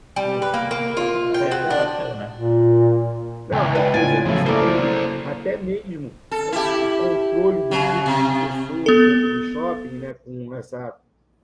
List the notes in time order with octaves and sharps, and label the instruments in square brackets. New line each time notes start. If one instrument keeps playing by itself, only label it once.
[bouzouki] G3
B4
A#3
A#3
F4
G5
F#4
D4
[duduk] A#2
[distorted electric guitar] C#2 [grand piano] E5 G5 G#5
[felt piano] B4 D5 D#5
[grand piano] A2 F4 D7 [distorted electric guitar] G#5 [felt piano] A6
[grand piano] C#3 F#3 A3 [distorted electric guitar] F3 E4
[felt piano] A#3 E4 A4 [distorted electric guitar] C5 D5
[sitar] A4
E4 G4
C#3 F#3
C3
[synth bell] B3 A4